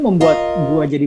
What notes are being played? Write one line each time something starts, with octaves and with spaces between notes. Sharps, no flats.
F4 A#4 D#5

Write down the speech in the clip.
membuat gue jadi